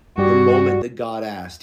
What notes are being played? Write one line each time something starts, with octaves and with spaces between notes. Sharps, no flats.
G2 F#4 G4 D5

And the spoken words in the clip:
the moment that God asked.